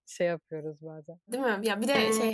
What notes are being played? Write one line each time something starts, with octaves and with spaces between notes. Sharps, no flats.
A3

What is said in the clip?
şey yapıyoruz bazen. Değil mi? Ya bir de şey